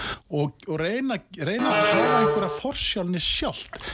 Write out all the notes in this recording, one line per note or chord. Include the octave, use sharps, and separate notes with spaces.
G#2
G#3
G#3
A2
D3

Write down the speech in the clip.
og, og reyna, reyna að hafa einhverja forsjálni sjálft.